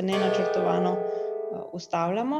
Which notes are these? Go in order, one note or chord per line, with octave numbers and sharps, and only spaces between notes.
G#3 A3 B3 G4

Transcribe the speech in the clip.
ne načrtovano uh, ustavljamo.